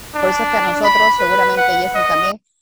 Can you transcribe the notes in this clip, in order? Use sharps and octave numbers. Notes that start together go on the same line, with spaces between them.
D4
B5
B4
F#5
D#5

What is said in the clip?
Por eso es que a nosotros, seguramente, Jessen, también